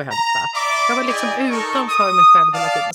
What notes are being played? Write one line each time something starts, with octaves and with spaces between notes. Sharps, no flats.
A#5
D5 E5 B5 C6 D6
E4 G#4 D5 D#5 G5 G#5
D#4 A4 A#4 C#6
D#6
D5 F5 A5